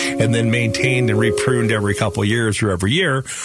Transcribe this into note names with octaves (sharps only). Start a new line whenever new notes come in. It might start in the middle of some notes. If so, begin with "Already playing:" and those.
Already playing: C#4 F4
C#4
D#4 F#4
G#4 C5